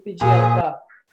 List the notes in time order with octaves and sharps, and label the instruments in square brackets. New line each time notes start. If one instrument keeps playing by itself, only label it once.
[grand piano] A#2 [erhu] G#4